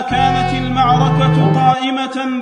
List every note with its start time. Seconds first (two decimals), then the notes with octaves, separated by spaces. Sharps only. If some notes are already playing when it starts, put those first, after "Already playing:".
0.11 F1 F#4 F#5
0.83 D#3 A4
1.39 F2 A2 G3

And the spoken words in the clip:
كانت المعركة قائمة